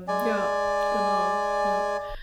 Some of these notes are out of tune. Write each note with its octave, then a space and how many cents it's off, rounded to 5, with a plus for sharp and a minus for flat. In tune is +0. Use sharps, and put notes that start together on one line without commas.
G#3 +0 D5 +10 G#5 +0